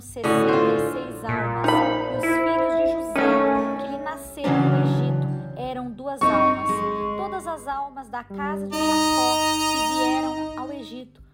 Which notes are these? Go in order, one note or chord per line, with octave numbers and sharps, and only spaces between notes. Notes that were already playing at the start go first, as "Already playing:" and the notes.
A2 D3 C#4 F#4
F4 C5
A#2
D#4 C5 B5
E4
D#3 A3 C#4 C#5
C#3 E3 F#3 C#4 D4
C4 D#4 C#6
G#3
G3
D#4 D#5 A#5